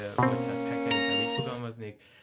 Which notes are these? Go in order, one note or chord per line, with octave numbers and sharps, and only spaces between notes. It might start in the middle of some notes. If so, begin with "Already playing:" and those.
B2 A#3 C4 C#4
A#5